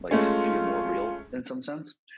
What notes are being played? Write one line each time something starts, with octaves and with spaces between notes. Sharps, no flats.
G#3 A3 C#4 F4